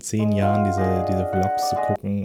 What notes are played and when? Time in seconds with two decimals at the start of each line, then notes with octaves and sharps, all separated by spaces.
0.19 G#3
0.42 F4 F#5 G5
0.78 D4 G#4 D#5
1.33 F#5
1.59 D5 E5
1.76 G#3 G#4 D#5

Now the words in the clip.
zehn Jahren diese, diese Vlogs zu gucken